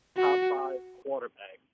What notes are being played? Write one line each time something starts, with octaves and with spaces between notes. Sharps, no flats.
F#4